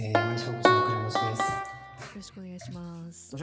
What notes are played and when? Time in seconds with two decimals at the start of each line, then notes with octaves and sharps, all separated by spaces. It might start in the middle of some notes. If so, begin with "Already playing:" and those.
0.15 F4
0.65 F#4
1.15 G4
1.40 G4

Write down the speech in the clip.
えー、山西牧場の倉持です。よろしくお願いしますご。